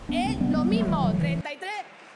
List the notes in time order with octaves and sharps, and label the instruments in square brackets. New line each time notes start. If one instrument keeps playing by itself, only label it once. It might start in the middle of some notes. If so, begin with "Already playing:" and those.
[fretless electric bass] B3 D4
C3 A3 C4
D2
G3 B3
G3 B3
F#3 A3
D2 D3 E3 G3
D3 F#3
E3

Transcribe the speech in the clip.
Es lo mismo. 33